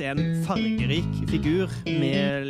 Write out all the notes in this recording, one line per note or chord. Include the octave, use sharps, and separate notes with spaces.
E3
A3
C2
G#1
C#2
A#1
E3
G3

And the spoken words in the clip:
er en fargerik figur med